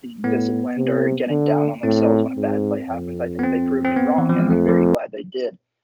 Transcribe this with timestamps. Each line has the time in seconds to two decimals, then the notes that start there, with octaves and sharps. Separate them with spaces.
0.24 A2 B3
0.77 C3
1.30 D3
1.83 A2 C4
2.37 G#2
2.90 F2
3.39 B3
3.43 C4
3.85 C4
3.97 B3
4.18 E3
4.29 F3
4.39 G#3
4.50 F2 A3
4.69 F3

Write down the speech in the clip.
being disciplined or getting down on themselves when a bad play happens. I think they proved me wrong and I'm very glad they did.